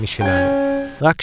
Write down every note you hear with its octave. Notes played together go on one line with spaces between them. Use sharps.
C#4 G5 G#6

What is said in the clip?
משלנו, רק